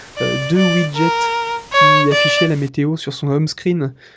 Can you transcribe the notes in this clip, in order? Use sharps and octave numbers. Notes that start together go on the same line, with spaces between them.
D5
D5
A#4
C#5
D5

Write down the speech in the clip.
deux widgets qui affichaient la météo sur son home screen